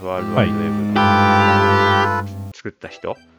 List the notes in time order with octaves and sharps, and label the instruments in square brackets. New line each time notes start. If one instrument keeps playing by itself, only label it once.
[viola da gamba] G#2 [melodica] G4
[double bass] G2 [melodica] F4 A4 B4 [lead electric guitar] G4